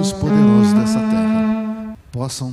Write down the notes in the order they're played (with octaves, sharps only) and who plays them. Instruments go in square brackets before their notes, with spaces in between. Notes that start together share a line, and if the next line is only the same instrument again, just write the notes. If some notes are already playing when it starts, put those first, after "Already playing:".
Already playing: [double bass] G3
G#3
A3